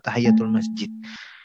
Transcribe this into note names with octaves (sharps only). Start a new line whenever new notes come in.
A3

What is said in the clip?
tahiyatul masjid.